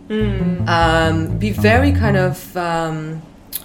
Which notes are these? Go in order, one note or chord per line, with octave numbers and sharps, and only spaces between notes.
A#1
F3
A2
B1
G2
A1
G#2
F2
C#3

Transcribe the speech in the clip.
Mm. Um, be very kind of um,